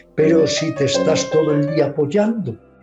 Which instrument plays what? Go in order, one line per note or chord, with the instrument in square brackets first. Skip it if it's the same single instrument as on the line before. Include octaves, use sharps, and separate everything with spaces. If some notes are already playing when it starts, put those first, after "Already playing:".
[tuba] F#2 [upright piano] C#5
[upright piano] D5
D#5
C#5
[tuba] F#2 [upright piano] C5
[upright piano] C5
C5
C#5
D5